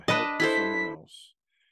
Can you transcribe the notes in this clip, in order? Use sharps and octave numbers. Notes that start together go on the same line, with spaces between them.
D4 B4 D#5 A5
E4 A4 C5 B6